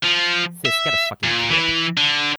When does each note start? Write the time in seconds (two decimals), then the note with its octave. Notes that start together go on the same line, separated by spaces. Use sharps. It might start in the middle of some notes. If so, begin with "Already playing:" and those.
0.04 F3
0.65 E5
1.23 A#2
1.50 E3
1.97 D3